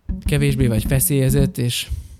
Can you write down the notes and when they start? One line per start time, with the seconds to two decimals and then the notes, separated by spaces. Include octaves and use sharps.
0.09 F#3
0.26 G3
0.37 A3
0.48 G#3
0.60 G#3
0.77 F#3
0.85 G3
0.93 F#3
1.29 G#3
1.38 F#3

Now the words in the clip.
kevésbé vagy feszélyezett, és